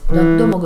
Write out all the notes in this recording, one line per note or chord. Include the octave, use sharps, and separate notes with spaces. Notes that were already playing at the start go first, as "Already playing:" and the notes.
E3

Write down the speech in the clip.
do, do mog